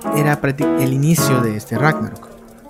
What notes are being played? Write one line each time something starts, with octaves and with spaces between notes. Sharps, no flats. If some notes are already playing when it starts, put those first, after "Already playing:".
E3 G#3 C#4 E4
E3 B3 E4
C#3 G#3 C#4 E4
F#3 A3 D#4